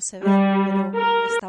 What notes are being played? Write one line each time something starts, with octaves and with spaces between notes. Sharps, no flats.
G3
A#4